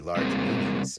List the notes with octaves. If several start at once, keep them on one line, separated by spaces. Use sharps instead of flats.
C3 G3 G#3 A#3 C4